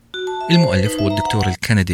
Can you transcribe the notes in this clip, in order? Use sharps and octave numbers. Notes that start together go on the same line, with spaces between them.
F#4
A5
E5
C5
B4
D#4
E5
A#5
F#5
F#5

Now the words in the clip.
المؤلف هو الدكتور الكندي